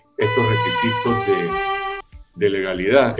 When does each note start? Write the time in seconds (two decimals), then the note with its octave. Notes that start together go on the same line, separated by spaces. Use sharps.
0.21 B4
1.07 G4
1.49 G4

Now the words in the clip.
estos requisitos de, de legalidad.